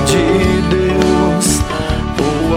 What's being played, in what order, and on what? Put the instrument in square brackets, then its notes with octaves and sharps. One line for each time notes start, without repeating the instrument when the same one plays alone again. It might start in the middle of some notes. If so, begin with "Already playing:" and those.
Already playing: [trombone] C#3
[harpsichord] G4
G4
[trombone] D3 [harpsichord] F#4
[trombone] D#3 [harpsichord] F4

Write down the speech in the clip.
de Deus. O